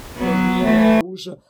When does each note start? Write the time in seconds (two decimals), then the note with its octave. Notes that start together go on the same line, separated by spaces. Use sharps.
0.17 F#3 B3
0.63 E3 A3